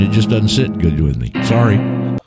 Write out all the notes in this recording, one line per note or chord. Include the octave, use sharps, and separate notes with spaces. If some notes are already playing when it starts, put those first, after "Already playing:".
Already playing: A2 E3 G#3
B2 G3 C4 F4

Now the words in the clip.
It just doesn't sit good with me. Sorry.